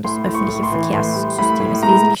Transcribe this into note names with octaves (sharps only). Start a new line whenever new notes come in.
A2 C6
A2
C#6
A2
C6
E3
A2 C6
G3
A2 B5
A2
G#3 A#5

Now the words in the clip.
das öffentliche Verkehrssystem ist wesentlich